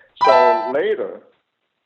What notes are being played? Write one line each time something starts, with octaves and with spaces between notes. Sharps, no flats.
E5 G5 A5 B5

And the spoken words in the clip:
So later,